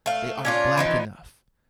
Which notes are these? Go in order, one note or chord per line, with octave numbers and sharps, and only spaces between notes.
A3 F5
C#4 D4 F4
E3 F3 D#4